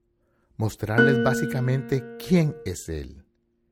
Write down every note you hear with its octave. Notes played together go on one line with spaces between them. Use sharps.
A#3 F#6